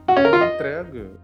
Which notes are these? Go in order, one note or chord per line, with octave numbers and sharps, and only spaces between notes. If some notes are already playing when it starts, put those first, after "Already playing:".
F#4
C#4
A#4
F4
D#5